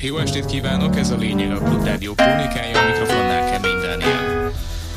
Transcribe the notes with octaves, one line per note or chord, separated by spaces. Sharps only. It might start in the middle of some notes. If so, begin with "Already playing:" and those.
G1 C#3
D2 D3 F#3
D3 G3
F#1 D#3 E3 G#3 A#3
A#3 C4 D#5
B2 A4 C5 A#5
B3 F#4
A#4
C3 B3 G#4